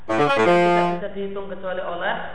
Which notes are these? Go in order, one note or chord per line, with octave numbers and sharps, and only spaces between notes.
A2
D3
C#4
A2
F3